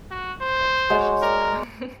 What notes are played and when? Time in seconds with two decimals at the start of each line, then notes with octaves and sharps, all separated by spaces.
0.11 F#4
0.41 C5
0.90 G#3 F#4 C#5
1.22 A#4 D5